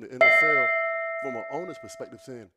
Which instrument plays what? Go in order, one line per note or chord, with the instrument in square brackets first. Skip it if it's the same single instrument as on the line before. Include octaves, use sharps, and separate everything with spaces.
[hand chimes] E5 C7